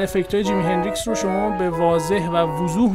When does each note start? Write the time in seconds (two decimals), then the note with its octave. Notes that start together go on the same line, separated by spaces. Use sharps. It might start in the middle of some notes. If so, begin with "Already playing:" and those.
Already playing: F#4 C#5
0.43 D#4 F#4 B4 A#5
0.64 G#5
0.85 E5
1.06 D#4 A#4 C#5 E5
1.27 F#5
1.48 G#5
1.70 E4 G#4 B4 B5
1.78 A#5
1.85 G#5
1.94 A#5
2.33 C#4 F#4 B4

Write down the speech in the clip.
افکت های جیمی هندریکس رو شما به واضح و وضوح